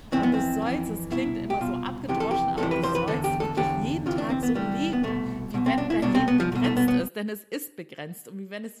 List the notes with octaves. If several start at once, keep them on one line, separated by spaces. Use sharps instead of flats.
F2 E3 C4
B3
C4
F2 E3
C2 B2 E4
G4
C2 B2 F4
F2 C3 E3 G4
A4
G4
F2 C3 E3 A4
B4
C5
B4
E2 D3 A4
G4
A4
E2 D3 G4
D2 C3 E3 F4
D4
C4
B3
D2 C3 E3 G3
B3
C2 B2 A3
C2 B2
C4
D4
E4
C2 B2 D4
C4
B3
F3
C2 B2
A3
B3
B3